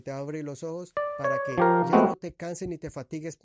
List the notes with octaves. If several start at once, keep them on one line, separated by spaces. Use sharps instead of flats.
D5
C#5
F3 G4 A#4
G#3 A3 B3 C4 F#4